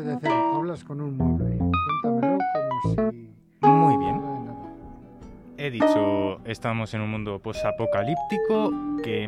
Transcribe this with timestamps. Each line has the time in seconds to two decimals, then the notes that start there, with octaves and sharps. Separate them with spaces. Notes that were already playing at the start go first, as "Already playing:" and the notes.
0.02 B3
0.25 E4 D5 A#5
1.20 E2
1.40 A#1
1.60 F2
1.74 D#6
1.89 D6
2.04 A#3
2.23 C#4
2.40 F#5
2.55 D#5
2.71 B5
2.84 A1
2.98 A3
3.63 C#4 D#4 G#4
5.80 D4 D#4 D#5
7.55 D#5
7.80 D5
7.98 F5
8.17 G#5
8.31 A4
8.55 D4
8.98 A#4